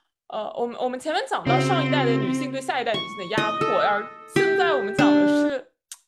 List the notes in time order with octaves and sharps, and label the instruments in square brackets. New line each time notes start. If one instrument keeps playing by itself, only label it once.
[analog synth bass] C#3 [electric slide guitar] C4 [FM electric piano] C#4 E4 F#4
[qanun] C#6
D#5
A4
G4
D4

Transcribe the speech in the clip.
呃，我们我们前面讲到上一代的女性对下一代女性的压迫，而现在我们讲的是